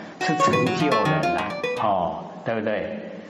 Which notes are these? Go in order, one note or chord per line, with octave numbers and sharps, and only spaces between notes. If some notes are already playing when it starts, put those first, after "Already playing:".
F#4
C#5
B4
F#3
F3
A3
D#3
F4
G#2
D5
B4
B2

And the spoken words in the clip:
是成就人呐。哦，对不对？